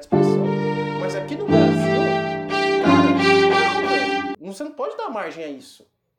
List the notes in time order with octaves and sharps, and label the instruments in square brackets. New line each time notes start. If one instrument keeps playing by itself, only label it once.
[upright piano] D3 G3 D4 F4 [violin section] A4
[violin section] A#4
[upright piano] G2 E3 A3 E4 [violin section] G4
[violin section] G4
G4
[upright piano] G2 F3 C#4 [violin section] F4
[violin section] G4
G4
G4